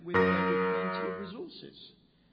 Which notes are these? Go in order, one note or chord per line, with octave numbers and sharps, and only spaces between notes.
F#2 A#4 D#6 A#6